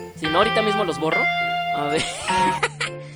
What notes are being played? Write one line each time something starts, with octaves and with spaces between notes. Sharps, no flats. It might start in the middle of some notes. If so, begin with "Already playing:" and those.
G4
F5
F#4 A#5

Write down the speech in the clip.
Si no, ahorita mismo los borro. A ver.